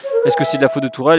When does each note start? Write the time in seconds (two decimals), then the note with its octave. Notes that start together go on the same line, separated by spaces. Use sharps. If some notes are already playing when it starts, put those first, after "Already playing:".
0.04 C#5
0.13 A#4
0.21 B4
0.30 G#5
0.38 E5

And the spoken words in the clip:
est-ce que c'est de la faute de Tourelle?